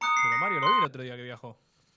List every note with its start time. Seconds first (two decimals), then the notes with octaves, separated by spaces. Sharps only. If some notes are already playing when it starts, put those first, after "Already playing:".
0.01 A#5 D#6 F#6 C#7
0.17 C7
0.32 A#6
0.63 C6 F#6